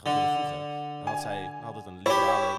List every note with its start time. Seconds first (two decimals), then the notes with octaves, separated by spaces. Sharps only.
0.06 D3
1.07 G#5
2.06 E4 G4 C#5